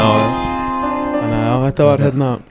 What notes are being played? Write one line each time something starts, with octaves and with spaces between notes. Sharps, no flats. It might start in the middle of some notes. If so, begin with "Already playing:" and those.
Already playing: C4 D#4 F4 G#4
D4
D4